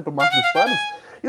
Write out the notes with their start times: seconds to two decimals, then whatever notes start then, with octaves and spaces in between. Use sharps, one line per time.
0.20 F5
0.31 F#5
0.43 F5
0.55 G5
0.66 G#5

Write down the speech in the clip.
por baixo dos panos, e